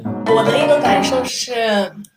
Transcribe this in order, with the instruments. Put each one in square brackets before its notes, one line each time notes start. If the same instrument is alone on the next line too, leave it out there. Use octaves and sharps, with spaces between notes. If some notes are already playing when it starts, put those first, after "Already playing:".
[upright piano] G#2 B2 F#3
[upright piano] C#3 G#3 E4 [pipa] A3 B5
[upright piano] B2 D3 D5 [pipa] A#3 F4
[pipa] D#5 A#5
[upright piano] B1 F2 G#4 [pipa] C#4 G4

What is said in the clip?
我的一个感受是，